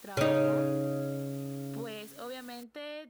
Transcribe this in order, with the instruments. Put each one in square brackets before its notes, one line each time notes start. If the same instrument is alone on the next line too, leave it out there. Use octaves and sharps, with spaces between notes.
[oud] C#3 D#4